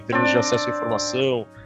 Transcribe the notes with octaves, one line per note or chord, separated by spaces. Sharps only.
C4 D4 D5